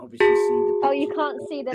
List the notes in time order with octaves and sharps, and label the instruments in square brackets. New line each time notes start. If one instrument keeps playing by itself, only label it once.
[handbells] F#4 G#4 A5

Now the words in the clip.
obviously see the. Oh, you can't see the